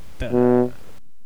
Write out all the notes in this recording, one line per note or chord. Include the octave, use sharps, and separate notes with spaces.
B2